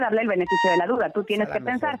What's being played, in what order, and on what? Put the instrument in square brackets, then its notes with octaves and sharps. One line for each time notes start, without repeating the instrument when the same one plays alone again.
[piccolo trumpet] A#5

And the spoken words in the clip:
darle el beneficio de la duda. Tú tienes que pensar.